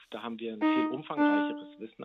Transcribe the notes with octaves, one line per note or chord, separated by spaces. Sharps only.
D#4
D4